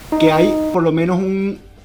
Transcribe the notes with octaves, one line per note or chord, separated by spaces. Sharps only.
D#4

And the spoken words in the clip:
que hay por lo menos un,